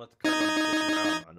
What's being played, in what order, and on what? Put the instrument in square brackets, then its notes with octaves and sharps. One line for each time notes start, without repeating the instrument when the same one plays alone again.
[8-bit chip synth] D#4 D#5 G#6